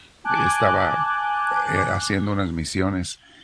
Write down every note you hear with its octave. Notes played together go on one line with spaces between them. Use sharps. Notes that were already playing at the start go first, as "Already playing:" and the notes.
G#5 A5 D6 F#6 G6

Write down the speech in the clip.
estaba eh, haciendo unas misiones